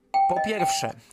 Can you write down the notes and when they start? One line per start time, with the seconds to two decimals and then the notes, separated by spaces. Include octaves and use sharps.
0.14 G5
0.37 D#5
0.59 G5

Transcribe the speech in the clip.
Po pierwsze,